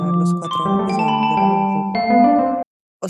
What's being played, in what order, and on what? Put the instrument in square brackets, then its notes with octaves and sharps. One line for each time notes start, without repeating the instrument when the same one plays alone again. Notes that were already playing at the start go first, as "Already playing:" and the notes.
Already playing: [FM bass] F3 [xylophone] D6
[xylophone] D6
C6
[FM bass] G3
A3
[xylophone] G5
A5
B5
A5
[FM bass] G3 [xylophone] G5
[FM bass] A3 [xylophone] F5
[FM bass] B3
D4
C4